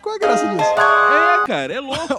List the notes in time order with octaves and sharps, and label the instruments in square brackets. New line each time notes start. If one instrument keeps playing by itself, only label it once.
[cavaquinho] D#4 G#4 F5
[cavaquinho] C5 [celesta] D#5 A5
[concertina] G#4 F#5 [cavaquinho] D5 C#6 [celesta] E5 C6 G#6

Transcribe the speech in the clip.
Qual é a graça disso? É, cara, é louco.